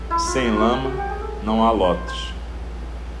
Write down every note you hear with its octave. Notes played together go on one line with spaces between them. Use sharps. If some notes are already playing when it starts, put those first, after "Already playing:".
Already playing: A4
E4
F4
F#4
F4
F4
F#4
G4
F#4
G4
G#4
A4
A#4
B4
C5
C5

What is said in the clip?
sem lama não há lotos.